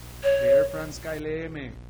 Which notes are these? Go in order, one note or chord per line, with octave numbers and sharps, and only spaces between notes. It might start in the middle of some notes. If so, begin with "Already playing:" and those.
C#5